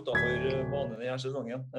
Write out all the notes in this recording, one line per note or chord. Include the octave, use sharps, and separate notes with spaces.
D1 G#6 B6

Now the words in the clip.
utenfor eh, banen denne sesongen.